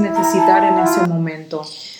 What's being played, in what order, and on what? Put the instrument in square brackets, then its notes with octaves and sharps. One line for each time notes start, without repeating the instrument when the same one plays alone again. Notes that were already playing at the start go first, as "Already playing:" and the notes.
Already playing: [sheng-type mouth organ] E4
[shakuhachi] A#5
A5
[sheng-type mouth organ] F#4
F4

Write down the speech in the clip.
necesitar en ese momento.